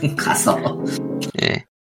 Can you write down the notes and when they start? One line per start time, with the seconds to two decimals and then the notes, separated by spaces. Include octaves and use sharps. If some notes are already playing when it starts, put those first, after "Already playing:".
Already playing: E4
0.16 C3 E3 G#3 B3
0.48 C3 E3 G#3 B3
0.79 C#3 F#3 A3 C4 D#4
1.10 C#3 F#3 A3 C4